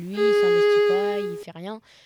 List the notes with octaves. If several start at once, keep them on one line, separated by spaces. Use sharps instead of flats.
G#4